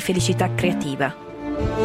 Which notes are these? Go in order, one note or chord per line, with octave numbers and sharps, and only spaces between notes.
A#2
G#3 C#4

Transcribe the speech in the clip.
felicità creativa.